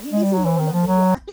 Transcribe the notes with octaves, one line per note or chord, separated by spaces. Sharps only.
G#3
G3
F#3
E3
D#3
F3
F#3